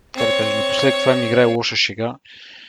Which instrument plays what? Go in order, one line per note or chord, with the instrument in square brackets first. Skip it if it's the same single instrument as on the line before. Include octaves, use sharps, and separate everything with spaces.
[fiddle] C4 C#5